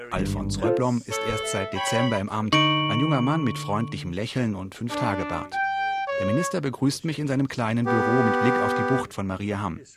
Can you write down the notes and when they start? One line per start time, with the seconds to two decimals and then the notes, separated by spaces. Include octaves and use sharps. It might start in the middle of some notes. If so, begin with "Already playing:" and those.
0.16 G#1 G2
0.64 F4 A4 C5
1.11 A4 C#5
1.44 E5
1.75 C#5 G5 B5
2.53 D3 D#4 C#6 D7 F#7
4.90 D4
5.54 G5
6.08 C#5
7.86 B3 G4